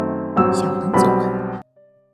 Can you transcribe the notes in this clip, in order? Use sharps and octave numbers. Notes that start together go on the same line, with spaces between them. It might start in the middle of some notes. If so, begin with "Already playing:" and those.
Already playing: F#2 D#3 A3 C4
A1 G2 F#3 C4 E6
B1 B2 G3 C4 B5